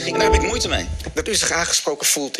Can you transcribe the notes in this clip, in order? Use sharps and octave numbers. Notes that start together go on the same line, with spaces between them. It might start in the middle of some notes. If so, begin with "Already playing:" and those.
Already playing: C3 E3
A4